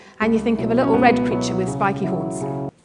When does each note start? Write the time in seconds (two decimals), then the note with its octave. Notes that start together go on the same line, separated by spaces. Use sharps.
0.21 C#2
0.57 B2 F#3 E4
0.82 C#4
0.94 C#2 B3
1.31 B2 F#3 E4
1.67 C#3
2.04 F#3 E4
2.41 C#3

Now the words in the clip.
and you think of a little red creature with spiky horns.